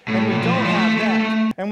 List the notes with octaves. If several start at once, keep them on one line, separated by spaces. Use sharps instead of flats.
A2
A#2
F3
A2
F3
A3
A3
A3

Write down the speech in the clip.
and we don't have that, and